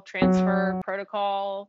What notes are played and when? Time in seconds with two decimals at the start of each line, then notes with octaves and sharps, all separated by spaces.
0.22 F#3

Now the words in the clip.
transfer protocol